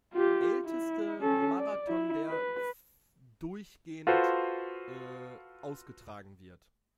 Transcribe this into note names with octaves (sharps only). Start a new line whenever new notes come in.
F4 G4
E4
C#4 A4
D5
E4
B4
F4 F#4 A4 B4 C5